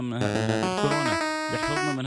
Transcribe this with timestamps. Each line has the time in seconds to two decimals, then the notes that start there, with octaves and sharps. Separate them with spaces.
0.21 G#2
0.35 A2
0.49 A2
0.63 F#3
0.77 G#3
0.91 E4
1.06 D#4
1.12 E4
1.20 D#4
1.63 E4
1.77 F#4